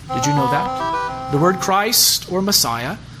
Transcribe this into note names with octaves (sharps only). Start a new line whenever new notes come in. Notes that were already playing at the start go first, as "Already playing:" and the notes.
C4
D4
B3
C4
E4 G4
G4 B4
C4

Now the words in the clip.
Did you know that? The word Christ or Messiah